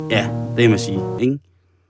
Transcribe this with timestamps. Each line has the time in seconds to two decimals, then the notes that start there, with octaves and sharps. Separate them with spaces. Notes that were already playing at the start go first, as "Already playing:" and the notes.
Already playing: D#3
0.11 A#2
0.28 A#2
0.45 A#2
0.62 A#3
0.79 A#3
0.95 F#3